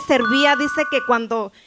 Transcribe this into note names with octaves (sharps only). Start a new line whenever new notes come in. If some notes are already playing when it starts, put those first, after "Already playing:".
Already playing: C#6
D6 F#6